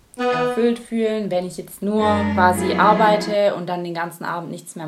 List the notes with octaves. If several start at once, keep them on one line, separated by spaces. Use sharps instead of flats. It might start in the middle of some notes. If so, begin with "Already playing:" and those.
B3
F#2 G#3 D4 A#4
F3 F#3 B3 E4 F4 G#4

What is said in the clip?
erfüllt fühlen, wenn ich jetzt nur quasi arbeite und dann den ganzen Abend nichts mehr